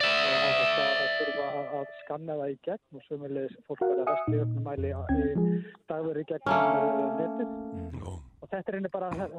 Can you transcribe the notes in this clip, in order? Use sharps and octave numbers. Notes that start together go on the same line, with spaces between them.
D5 E5
F#4 A#4 F5 F#5
E5 F#5 G#5 D#6 E6 C#7
A#2 D#4
F2
D2 C4 C#4 G5 G#6
F3 G#3 G#4
A3 A#3 C#4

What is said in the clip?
á þess að þurfa að, skanna það í gegn og sömulegis fólk verða vestli í öfnum mæli í dagveri gegnum uh, netið. Já, og þetta er einnig bara